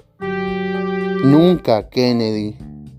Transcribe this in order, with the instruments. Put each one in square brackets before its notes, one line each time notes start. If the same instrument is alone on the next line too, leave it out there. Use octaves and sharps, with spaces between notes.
[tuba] F#3 [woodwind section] G4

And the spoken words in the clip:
Nunca Kennedy